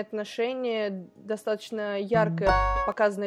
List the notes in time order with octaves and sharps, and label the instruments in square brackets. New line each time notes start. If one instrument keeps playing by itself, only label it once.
[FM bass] E3
[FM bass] G1 [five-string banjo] A#4 F#5 [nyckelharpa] C#5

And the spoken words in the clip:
отношения, достаточно яркое показано